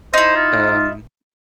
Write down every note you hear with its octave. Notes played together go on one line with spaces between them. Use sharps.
D#4 E4 C5
F4